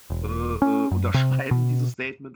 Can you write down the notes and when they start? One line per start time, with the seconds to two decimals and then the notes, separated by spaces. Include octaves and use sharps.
0.10 E1
0.62 C#4
0.91 F#2
1.14 C3
1.51 B2